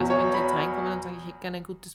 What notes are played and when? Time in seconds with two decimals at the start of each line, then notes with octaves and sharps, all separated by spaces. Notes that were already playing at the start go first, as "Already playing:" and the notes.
Already playing: E2 B2 F#3
0.10 C#5
0.34 B5